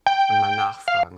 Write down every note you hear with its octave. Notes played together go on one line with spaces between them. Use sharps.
G5
F5